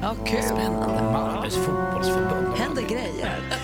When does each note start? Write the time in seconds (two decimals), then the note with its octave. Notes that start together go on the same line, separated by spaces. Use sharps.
0.15 A2
1.50 F#3 F#4